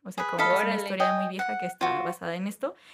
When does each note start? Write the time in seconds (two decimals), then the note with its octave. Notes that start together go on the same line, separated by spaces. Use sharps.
0.18 G#4 B4
0.39 A4 D#5 F5 B5
1.00 D#5 G5 G#5
1.39 F#5
1.81 F4 F#4